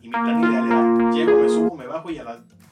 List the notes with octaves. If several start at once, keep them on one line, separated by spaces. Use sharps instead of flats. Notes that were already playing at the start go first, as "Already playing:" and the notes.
A#3
F4
A#3
A#3
G#4